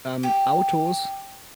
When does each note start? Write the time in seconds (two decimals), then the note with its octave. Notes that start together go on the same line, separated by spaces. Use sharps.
0.23 G4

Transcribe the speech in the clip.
Ähm, Autos,